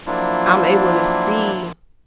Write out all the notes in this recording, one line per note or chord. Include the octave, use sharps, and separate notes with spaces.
F3 F#3 A#3 D4 E4 F4